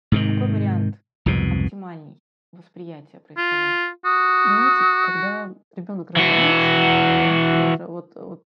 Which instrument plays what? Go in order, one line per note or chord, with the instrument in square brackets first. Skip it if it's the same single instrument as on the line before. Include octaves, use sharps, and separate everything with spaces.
[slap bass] G#2 C3 D#3
C2 F2 G#2 B2
[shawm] F4
[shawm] F#4 [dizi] D#6
[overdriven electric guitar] E3 F#4